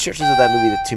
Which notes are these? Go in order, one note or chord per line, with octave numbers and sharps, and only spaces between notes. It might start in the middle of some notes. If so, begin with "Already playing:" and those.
G5